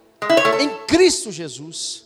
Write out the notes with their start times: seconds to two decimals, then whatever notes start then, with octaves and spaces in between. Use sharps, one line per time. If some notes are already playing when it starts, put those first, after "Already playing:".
0.22 G#3
0.29 E4
0.37 C#5
0.45 A3
0.52 A4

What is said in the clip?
Em Cristo Jesus.